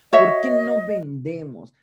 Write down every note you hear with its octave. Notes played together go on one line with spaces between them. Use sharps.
F#4 C#5 D#5 E5